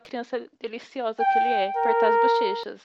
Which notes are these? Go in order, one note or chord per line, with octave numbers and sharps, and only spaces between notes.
G5
A#4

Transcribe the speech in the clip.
criança deliciosa que ele é, apertar as bochechas.